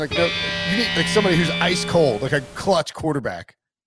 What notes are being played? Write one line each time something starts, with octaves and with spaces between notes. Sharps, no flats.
G#4 D5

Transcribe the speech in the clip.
Like no, like you need like somebody who's ice cold, like a clutch quarterback.